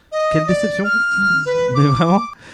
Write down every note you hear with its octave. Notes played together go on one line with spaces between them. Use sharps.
D#5
D5
F6
B4
D6